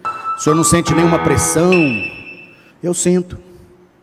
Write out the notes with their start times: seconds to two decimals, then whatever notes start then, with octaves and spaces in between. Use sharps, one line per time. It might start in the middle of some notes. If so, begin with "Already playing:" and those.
0.05 E6
0.48 D6
0.87 E2
1.72 E7